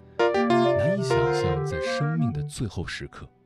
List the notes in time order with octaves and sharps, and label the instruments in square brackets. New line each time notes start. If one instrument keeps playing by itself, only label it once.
[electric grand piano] F4 A#4 [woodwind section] D5
[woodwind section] A#3 [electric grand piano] G4
[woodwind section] C3 [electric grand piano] F4
[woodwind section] D5
C3
C3
[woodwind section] D3 [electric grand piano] F4 A#4
[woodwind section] C5
D3
G4
C5
A#3
A#4
A#3
D3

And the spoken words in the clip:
难以想象，在生命的最后时刻，